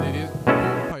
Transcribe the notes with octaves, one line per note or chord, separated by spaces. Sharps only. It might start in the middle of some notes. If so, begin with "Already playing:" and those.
Already playing: F#2 E3 G#3 B3 E4
B2 G#3 C#4 E4 A4